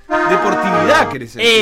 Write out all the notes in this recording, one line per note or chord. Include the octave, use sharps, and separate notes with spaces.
D#4 F4
G#4
A#3 F#4
G#2 G#4
A#4
G#4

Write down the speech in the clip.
Deportividad, querés decir.